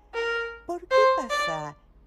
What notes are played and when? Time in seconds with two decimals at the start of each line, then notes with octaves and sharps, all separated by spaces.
0.14 A#4
0.91 C5
1.30 D5